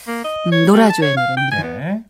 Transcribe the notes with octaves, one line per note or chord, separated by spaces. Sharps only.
A#3
D#5
C#5
G3
A5
C#5
F5
G5
G#5
B3